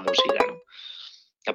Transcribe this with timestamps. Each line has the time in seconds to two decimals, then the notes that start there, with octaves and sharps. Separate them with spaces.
0.08 C#5
0.18 C5
0.29 C#5
0.40 B4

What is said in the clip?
música? ¿no? La